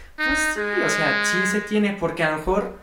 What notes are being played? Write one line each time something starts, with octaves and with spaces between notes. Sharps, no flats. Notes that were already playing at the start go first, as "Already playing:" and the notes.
D#4
G#3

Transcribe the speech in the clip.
Pues sí, o sea, sí se tiene, porque a lo mejor,